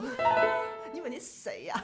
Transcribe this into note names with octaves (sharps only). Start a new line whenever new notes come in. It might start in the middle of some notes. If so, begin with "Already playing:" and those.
E5
A#5
A5
E5
A4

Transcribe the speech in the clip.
对呀、啊， 你以为你谁呀？